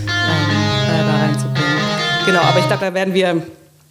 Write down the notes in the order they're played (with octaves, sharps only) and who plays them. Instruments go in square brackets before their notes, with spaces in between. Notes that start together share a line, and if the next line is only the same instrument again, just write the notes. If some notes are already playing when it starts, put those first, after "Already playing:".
Already playing: [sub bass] G#2
[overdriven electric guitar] F4
F3
G#3
[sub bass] C3
[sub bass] D#3 [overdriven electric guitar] F3
[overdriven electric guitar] G#3
[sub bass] D#3
[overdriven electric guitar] F4
[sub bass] D#3
[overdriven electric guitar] F4
[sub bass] C3 [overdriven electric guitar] D#4